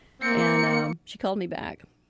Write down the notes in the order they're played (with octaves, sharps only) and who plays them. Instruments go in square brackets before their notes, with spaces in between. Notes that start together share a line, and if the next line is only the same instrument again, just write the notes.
[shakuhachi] A#3 [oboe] C4 [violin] C#7